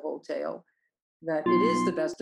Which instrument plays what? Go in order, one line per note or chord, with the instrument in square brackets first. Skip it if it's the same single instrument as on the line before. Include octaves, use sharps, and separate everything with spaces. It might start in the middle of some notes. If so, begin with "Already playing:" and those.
[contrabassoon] B1 [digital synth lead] F4 [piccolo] C6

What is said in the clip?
whole tale that it is the best